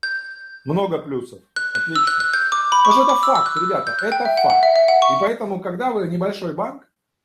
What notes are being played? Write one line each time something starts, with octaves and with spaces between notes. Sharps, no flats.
G6
F#6
F#6
E6
F#6
F#6
G6
D6
B5
C#6
D6
D6
E6
E6
F#6
E6
G6
F#6
G5
E5
F#5
F#5
E5
E5
F#5
C#6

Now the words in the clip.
Много плюсов. Отлично. Потому что это факт, ребята, это факт. И поэтому, когда вы небольшой банк,